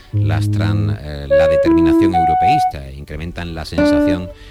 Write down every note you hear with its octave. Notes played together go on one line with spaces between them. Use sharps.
G#2
C#5
E4
F#5
D4